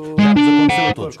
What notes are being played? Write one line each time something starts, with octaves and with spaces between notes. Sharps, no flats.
G#3
D4
C5 F#5